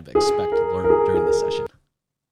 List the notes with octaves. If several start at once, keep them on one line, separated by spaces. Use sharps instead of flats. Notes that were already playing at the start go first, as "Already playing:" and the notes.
G#4
A#4
A#4
G#4
G#4
A#4